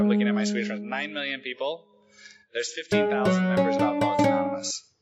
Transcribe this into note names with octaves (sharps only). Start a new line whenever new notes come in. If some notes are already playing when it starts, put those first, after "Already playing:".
Already playing: G#3
G#3
F#3
C#4
D4
D4
D4
C#4